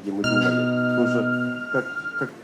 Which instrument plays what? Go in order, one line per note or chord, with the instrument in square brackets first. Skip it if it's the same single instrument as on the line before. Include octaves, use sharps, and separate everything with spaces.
[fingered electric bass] B2 [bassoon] D#4 [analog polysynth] F6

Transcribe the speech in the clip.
где мы думали. Потому что, как, как